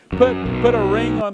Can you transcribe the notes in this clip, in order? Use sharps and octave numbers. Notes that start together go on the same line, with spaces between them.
F#2
B1